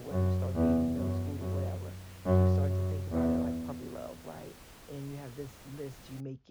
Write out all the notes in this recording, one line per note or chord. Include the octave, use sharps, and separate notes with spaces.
F#2
E2
F#2
F#2
F#2
F#2
E2